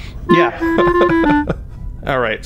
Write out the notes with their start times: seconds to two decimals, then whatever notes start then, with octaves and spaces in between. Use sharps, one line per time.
0.29 F4
0.61 E4
0.78 F4
0.94 F4
1.09 E4
1.25 D4